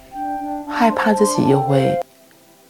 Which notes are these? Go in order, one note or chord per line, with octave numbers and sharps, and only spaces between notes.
D4 G5
D4
D4 A5
C6
C5
A5
D4 C6
A5
A4
G5
C5 F5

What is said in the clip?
害怕自己又会